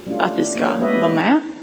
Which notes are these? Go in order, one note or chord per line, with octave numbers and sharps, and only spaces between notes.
G3 A3 C#4 D4 F4
A#3 C#5
G#3 B3 G4 B4 D#5 E5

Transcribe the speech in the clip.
att vi ska vara med